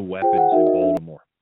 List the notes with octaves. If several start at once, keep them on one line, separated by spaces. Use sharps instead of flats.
F4 G#4 C5 G5
F#5
D#4 F#4 A#4 E5
D#5
D4 E5